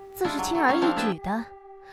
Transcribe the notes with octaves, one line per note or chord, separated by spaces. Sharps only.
G#3 D4 E4 F4
F#3
F#3 A4
G3 C#4 F5
F3 C4 D4 E4 F5
D4 G#4 B4 E5 G5 A5